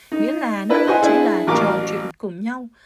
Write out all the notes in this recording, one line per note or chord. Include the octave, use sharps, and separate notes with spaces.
D#4
D4 E4 B4
C5 D#5 F#5 G#5
D4 E4 G#4
A1 F#3 A#3 A#4 F5 D6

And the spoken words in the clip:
nghĩa là nó không chỉ là trò chuyện cùng nhau,